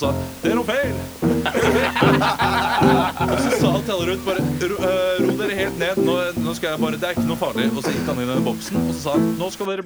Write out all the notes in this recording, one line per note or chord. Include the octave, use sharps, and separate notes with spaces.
F1
E2 E3 A#3
F1
E2 E3 A#3
E1
E2 D3 G3 C4
E1
E2 D3 G3 C4
E1
E2 D3
E1
E2 D3
C2
C3 G3 C4 E4
C2
C3 G3 C4 E4
A#1
A#2 A3
A#1
A#2 A3
E2
E3 A3 E4
E2
E3 A3 E4